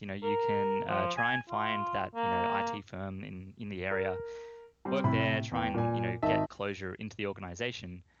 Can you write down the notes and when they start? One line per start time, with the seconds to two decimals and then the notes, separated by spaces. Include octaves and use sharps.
0.23 A#4
0.89 F3
1.18 G#5
1.49 F4
2.15 A#3
3.91 A#4
4.85 G3 C4
5.04 A2 C3 B5
5.51 E2 G5
5.74 A#2 D5 G#5
6.22 G#1 D#3 D#5 E5 A5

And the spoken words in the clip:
You know, you can uh, try and find that, you know, IT firm in, in the area, work there, try and, you know, get Clojure into the organization,